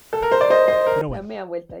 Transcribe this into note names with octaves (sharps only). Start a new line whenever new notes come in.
A4
A#4
C5
D5
C5 D#5
C5 D#5
A#4